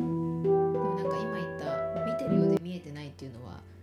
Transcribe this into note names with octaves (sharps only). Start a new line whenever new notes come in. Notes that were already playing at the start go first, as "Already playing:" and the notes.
Already playing: E3 B3
G4
B4
C#5
E5
E5
E3 G3 B3